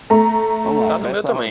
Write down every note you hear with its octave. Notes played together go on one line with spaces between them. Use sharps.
A3 A#5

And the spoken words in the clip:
Vamos lá, Tá meu essa também.